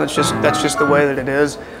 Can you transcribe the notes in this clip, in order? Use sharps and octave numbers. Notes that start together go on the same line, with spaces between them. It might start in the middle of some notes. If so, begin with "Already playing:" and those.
B1 E2 F3 E6
A2 C3
C#2 D#4 F#5 D#6 A6
C#4 F#5 C7
E5 C#6 F6
G#2 C#3 E3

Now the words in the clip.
That's just that's just the way that it is.